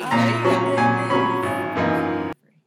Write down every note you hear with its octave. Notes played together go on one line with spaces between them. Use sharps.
A#2 A#5
F#3 C#4
A#2 G#5
F#3 C#4 B5
G#1
F#2 E3 A#3 D#4